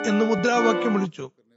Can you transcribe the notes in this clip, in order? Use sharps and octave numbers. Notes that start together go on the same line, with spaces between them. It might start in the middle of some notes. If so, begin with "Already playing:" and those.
Already playing: G#3 D4 D5 F#5
F3 B3 D4 D5 F#5